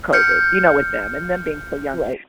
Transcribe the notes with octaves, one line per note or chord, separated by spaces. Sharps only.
F6 G6 C#7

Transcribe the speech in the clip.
COVID, you know, with them and them being so young. Right.